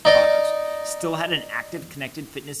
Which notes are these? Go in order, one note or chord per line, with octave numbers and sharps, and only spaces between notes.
D#4 D5 D#5